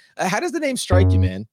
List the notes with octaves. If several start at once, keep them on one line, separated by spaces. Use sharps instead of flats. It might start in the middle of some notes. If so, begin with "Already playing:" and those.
F#2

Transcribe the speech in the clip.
Uh, How does the name strike you, man?